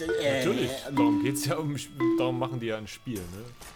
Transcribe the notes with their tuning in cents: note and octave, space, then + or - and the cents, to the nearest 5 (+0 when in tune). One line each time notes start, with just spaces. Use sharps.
A4 +30
D4 +0
E4 +15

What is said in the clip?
Äh, Natürlich, darum geht's ja um, darum machen die ja ein Spiel, ne?